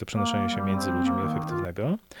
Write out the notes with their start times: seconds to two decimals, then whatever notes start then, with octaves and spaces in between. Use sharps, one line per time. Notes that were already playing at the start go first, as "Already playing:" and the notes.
0.15 A#3
0.47 G3
0.75 C4
1.05 A#3
1.21 D#3
1.50 F4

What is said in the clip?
do przenoszenia się między ludźmi efektywnego.